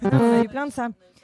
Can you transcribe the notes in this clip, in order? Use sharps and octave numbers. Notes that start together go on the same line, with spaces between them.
G3
C3
A#3